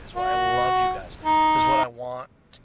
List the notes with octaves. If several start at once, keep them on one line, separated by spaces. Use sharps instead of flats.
F#4
D#4